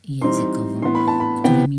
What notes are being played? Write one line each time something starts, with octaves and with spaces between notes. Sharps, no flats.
E3 G3 C4 D#4 C6
A2 E3 B3 C6
B5
A5
B5
C3 E3 B3 G5